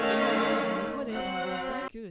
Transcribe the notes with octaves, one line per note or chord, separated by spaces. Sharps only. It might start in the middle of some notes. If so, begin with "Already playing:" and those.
Already playing: D#3 A3 C#4 F5
F#3 C4 F#5